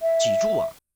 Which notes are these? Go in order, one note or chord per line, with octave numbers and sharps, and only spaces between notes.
E5